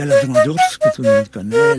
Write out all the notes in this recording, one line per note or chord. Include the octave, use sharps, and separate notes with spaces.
C#5
D#5
F#5
D#5
C#5
A#4